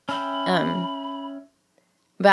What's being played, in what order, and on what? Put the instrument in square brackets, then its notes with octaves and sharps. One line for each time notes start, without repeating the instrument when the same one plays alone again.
[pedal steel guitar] C#4 E5 G5 [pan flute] B5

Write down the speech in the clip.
Um, but